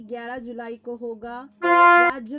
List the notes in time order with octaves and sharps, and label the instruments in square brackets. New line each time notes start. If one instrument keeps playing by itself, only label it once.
[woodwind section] F4